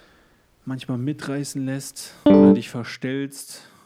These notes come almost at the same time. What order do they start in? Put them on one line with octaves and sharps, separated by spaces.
D4 G3 A4